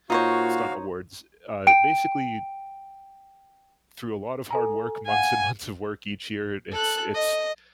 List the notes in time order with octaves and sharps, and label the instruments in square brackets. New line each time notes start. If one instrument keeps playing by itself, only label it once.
[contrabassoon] A#2 [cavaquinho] D#4 C5 C#5 [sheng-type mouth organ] F#4 F5
[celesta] G5 D7
A4 G#5 A#5
[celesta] F5 F#5 [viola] G#5
[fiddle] A4 F#6
D#5